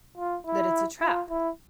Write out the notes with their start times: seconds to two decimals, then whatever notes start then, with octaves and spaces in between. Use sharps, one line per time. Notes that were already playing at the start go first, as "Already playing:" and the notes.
0.17 F4
0.46 E4
1.02 F4
1.30 E4